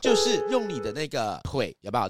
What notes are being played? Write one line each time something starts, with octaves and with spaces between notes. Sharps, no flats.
G#4 A4 B4